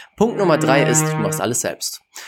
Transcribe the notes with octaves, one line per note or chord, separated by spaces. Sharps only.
D#3